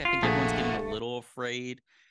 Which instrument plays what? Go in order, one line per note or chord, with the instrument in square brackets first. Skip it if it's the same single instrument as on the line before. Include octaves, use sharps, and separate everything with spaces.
[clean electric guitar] F4
[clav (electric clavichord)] A#1 G#4 [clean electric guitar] A3 [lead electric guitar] A#3 F#4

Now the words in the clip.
I think everyone's getting a little afraid